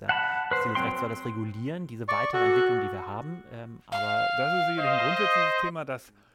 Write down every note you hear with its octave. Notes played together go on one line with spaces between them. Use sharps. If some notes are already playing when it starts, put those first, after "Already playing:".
F#5 A5 B5
B4 C5
F#3 C4 G5 C6
D5 C#6
F#4 A4
F5
C5 D#5